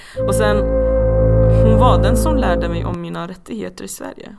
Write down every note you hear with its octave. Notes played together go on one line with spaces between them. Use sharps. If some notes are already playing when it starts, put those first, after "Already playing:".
A1 C5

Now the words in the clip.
Och sen hon var den som lärde mig om mina rättigheter i Sverige.